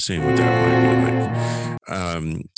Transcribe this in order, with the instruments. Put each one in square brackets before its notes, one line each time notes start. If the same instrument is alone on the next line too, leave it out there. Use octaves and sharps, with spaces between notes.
[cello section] A#2 C4 F4 F#4 A4
A#2 D#3